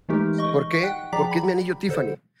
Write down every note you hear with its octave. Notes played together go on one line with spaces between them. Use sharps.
E3 G#3 A3 D#4 G4 A#4
D#5 C#6
F#5 G5 F#6
F3 G#4 D5 A#5 D6 B6
B5
D3 A4 C5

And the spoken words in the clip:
Sí. ¿Por qué? Porque es mi anillo Tiffany.